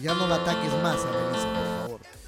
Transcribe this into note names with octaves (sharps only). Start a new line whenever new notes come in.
E3 F4 F5
F2
A3
F2
E3
F2
A3
F2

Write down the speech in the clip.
Ya no la ataques más a Melissa, por favor.